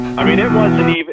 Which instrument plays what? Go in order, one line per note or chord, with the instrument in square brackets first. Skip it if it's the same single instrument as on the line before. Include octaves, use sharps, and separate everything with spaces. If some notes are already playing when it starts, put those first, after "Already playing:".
Already playing: [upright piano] B2
[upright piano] B1 [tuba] G3
[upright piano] B2 [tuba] E3
[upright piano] B3